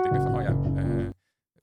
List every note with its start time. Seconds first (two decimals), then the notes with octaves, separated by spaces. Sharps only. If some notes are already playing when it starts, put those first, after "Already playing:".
Already playing: F#4
0.11 F#1
0.29 F#1
0.48 F#1
0.66 F#1
0.84 A#2